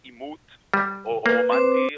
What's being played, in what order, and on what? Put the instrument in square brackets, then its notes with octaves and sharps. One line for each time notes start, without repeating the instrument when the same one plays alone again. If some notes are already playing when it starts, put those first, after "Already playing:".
[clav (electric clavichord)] G3
[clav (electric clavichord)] A#3 [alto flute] B4
[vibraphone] C4 C5 D6